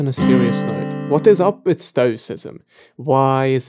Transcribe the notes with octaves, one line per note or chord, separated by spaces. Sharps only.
D3 G3 C4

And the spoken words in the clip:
on a serious note, what is up with Stoicism? Why is